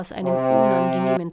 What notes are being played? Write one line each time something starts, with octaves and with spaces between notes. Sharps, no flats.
C3